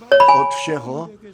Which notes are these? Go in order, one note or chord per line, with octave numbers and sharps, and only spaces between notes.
C#5
B5
G#5